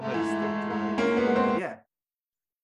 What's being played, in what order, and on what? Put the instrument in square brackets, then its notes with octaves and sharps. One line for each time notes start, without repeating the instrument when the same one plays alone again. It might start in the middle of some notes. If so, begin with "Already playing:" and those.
Already playing: [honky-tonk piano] G#2 [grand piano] A3
[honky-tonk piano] E3
G#3
G#2
[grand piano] A#3 [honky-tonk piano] C#4
[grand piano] B3
[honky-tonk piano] G#3
[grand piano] C4